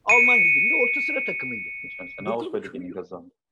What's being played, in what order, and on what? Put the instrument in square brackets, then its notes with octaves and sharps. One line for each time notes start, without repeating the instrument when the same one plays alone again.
[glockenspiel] C#7 D#7